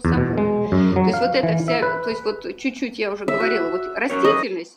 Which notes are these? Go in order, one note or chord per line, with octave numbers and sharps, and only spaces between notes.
E2
B2
G#3
F#2
F#3
F5
E3
E5
B4
E5
F#4
C#4 A#4 C#5
D#5